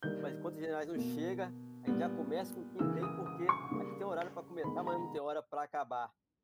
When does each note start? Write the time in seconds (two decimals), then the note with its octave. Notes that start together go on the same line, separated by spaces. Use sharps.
0.03 D#3 G3 A#3 G6
0.96 B2 A#3
1.87 A#2 G3 B3
2.79 C#3 E3 A#3 E6
3.03 D#6
3.26 D#6
3.49 C#6
3.72 C#3 G3 A#3
4.64 D#3 G#3 B3 B5
4.87 A#5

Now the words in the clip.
mas enquanto os generais não chegam, a gente já começa com quem tem, porque aqui tem horário para começar, mas não tem hora para acabar.